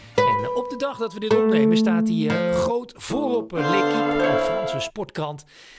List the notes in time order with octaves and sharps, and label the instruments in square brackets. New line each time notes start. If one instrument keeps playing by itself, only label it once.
[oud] B4
A3
F3
[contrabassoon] A2
[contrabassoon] D3 [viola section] B3 A4 F5 [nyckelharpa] C5 C6
[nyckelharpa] E4 [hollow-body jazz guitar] C5 C#5